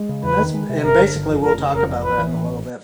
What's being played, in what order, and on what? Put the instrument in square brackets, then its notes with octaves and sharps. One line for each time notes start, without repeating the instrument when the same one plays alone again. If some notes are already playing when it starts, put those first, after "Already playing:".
Already playing: [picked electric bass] G#3
C#3
[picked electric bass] E2 [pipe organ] B4
[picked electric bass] D#3
G#3
C3
[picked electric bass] G1 [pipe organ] A#4
[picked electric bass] D3
G1
F2
[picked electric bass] F1 [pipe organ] A#4
[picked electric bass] C#3
[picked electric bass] F1 [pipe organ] A#4
[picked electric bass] F2
[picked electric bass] A1 [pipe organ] B4
[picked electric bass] E3
A1